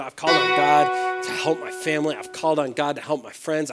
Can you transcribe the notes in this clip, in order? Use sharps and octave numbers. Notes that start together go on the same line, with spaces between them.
F#4 B4